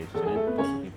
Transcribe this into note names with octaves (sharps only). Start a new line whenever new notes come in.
E2 A4
G#4
A3 A4
B3 B4
C#3 C#4 C#5